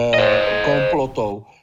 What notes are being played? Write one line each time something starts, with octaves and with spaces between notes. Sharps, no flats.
C5 D#5